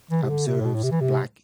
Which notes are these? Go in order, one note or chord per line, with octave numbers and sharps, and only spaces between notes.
E3
C3
D3
C3
A2
B2
A2
C3
E3
C3